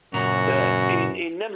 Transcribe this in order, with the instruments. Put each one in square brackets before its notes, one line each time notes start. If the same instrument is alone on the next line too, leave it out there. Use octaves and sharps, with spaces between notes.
[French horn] F#2 [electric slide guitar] A#2 C#3 A#5 [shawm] F#4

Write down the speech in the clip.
de én, én nem